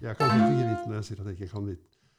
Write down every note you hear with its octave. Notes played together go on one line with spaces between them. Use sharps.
A4
A3
F4